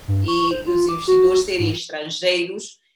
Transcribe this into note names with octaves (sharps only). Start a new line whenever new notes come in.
G2
C#6
C5
F4
D6
F#4
G#2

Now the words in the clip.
e, os investidores serem estrangeiros